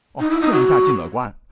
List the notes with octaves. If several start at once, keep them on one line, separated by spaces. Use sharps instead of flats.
D#4
E4
D#4
F#4